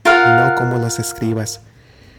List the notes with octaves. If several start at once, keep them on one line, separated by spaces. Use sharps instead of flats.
F4 A#4 F5 F#5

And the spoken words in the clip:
y no como los escribas.